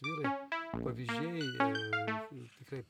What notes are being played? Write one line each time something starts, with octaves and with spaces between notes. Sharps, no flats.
D6
C#4
E4
A#1
A#3
F#6
C#4
G6
F5
A3